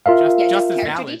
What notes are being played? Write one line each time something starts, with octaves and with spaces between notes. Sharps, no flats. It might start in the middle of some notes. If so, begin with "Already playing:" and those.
F4 A#4 E5 F5